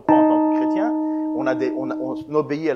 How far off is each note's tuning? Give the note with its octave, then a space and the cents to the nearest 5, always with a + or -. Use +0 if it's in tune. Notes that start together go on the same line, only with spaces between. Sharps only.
D#4 +0 A5 +0